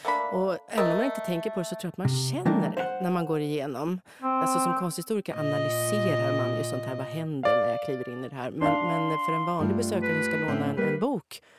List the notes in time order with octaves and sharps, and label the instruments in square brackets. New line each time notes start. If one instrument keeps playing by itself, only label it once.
[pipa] A3 A#3 D4 B5
A3 A#4 D#5
[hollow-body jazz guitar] C3
E3 G3 A3 A#3 D4 D#4
C5 F#5
[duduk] C4
[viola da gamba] A#2 D#5
[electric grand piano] D5 F5
[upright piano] D4 F5 [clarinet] C6
[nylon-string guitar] G2 A3 F4
[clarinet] B4
[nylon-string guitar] A2 C4 C#4
[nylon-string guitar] G3 A#3 [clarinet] B4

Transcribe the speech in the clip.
Och även om man inte tänker på det så tror jag att man känner det när man går igenom. Alltså som konsthistoriker analyserar man ju sånt här. Vad händer när jag kliver in i det här? Men, men för en vanlig besökare som ska låna en, en bok,